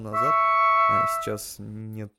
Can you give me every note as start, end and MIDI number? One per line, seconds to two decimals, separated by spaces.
0.14 1.38 76
0.14 1.17 85